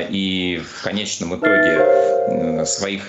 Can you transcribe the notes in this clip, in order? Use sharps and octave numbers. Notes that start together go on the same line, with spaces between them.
D#4 B4 E5 F6 A6 C7
G4 A#4 C5 C#5 F5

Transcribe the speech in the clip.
и в конечном итоге своих